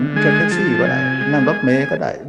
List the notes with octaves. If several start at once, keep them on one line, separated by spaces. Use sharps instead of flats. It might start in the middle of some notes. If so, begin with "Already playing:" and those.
Already playing: D3
G#3 G#5
F3 A5
C3 G#5
G#3